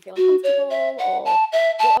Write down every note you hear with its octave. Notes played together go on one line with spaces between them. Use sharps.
F#4
C#5
E5
F#5
A5
E5
A5